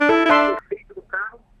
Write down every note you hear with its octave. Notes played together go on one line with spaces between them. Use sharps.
D4
E4 A4
E4
D4 E5 A5 C6